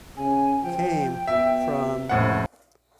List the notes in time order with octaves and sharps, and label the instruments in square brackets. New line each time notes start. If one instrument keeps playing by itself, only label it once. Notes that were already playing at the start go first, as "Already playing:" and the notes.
[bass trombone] C#3 [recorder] G#5
[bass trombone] F3 [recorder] G5
[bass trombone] B2 [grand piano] E5
[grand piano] F1 A2 F#5 [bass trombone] C#2 [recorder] C5